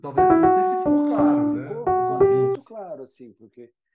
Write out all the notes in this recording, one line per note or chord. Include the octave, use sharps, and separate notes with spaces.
F#4
E4
F#4
D4
D4
F#4
G4